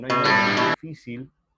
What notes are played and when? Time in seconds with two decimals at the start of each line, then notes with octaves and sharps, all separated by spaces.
0.10 B2
0.25 A2 G3
0.47 D3
0.57 B2 E3